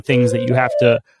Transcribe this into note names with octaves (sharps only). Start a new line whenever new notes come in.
B4
C5
E5
E5
D5